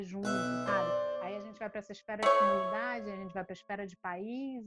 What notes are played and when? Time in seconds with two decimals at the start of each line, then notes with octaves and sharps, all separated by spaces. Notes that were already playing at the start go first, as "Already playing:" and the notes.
0.23 B1 B4 E5
0.66 C5 D5
2.23 A3 C#5